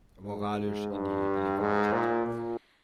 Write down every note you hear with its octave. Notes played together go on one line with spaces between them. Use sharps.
G#2
G2
G#2
A#2
A#2